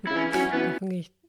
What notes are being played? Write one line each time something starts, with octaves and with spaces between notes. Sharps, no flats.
C#3 E4
E3 C#4
F#3 C#4
E3 B3